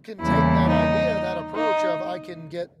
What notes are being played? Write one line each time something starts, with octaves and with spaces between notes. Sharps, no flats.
E2 C#3 E3 G3 A#3 E4
D#4
D#4